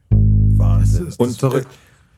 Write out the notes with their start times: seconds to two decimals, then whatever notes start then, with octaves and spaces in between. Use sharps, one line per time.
0.11 G#1